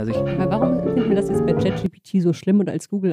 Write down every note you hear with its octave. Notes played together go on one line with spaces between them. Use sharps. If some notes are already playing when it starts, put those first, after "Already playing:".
C5
C#2 C#5
C#3 C#5
C#5
F3 D5
C#3 A4
C#3 G4
G4
D#2 G#4
A#4
A1 B4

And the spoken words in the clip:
Also ich Aber warum finden wir das jetzt bei ChatGPT so schlimm und als Google